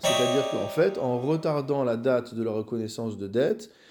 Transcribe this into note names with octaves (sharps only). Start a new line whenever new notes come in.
C4 D#4 C#5 D5 E5